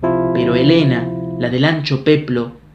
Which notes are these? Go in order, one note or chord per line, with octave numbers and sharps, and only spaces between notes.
C3 F3 E4 F4